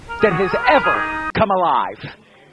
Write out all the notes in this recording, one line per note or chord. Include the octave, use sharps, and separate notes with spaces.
A#4
G#4
F#4
G#4
A#4
B4
A#4
G#4
D#4